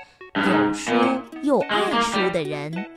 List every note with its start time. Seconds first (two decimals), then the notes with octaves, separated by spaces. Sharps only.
0.36 G2
0.46 G#2
0.88 A#2
1.71 G#3
1.93 A#3
2.14 G3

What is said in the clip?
：“有书又爱书的人